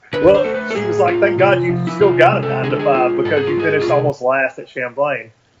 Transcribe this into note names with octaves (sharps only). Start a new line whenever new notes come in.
D3 B4
C5
A3 A4
B4
A4
A2 G#4
G#3 F4
C3 F4
F3
E4
C3 F4
G#3
A4
D3 G#4
A4
G#4
G#3 F4
G#2 A4
G#4
F4
G#3 G#4
F4
C3 G#4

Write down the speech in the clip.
Well, she was like, "Thank God you've still got a nine to five because you finished almost last at Champlain."